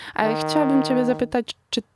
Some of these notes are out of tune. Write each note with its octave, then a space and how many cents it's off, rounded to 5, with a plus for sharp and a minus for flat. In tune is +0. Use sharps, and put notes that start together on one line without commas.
D#3 -5